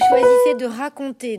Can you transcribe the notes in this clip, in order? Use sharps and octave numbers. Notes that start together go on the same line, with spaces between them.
F#5
B4
B4